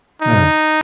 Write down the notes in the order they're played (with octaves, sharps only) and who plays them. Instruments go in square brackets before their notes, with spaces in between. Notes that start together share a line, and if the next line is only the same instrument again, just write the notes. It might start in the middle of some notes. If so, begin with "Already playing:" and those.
[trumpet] D#4